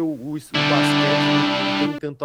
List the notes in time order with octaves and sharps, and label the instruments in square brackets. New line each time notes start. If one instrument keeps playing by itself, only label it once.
[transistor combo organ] D3 [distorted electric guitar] G3 E4 [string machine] D4